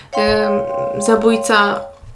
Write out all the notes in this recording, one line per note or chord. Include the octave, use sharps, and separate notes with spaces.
C#5 F5 G5 C6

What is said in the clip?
em, zabójca